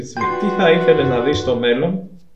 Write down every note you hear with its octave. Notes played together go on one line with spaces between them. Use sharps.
D4 F4 F#4 B4 G5 C6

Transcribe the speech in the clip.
τη στιγμή, τι θα ήθελες να δεις στο μέλλον,